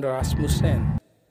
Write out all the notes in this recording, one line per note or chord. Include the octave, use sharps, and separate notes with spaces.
F1 D#2 C3 A3
C#2 G2
F#1 C#2 D#3 F3
F2 A#2 D3 G#3
G#1 D2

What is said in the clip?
Rasmussen,